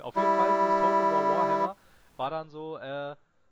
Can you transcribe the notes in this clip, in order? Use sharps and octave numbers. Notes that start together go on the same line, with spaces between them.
G3 E4